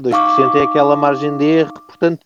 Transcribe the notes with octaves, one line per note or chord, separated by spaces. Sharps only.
D#4 F5 C#6 D6